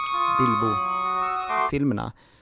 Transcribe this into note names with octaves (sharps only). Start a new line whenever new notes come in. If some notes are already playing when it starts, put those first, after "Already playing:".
Already playing: C#6 D#6
F4
F#3
F#4
E6
D#6
A3 C6 D6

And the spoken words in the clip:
Bilbo-filmerna.